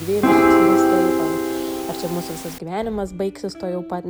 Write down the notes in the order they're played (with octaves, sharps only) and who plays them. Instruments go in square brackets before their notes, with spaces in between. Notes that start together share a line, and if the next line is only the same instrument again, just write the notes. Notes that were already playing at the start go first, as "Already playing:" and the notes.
[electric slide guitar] C4 E4 G4 G#4